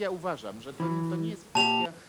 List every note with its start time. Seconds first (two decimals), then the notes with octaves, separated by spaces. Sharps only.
0.80 E3
1.55 A#2 G4 A5 F7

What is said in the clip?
ja uważam, że to, to nie jest kwestia,